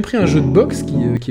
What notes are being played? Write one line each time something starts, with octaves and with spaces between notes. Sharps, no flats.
E1 E2 E3 A3 C#4 F#4
E3 A3 C#4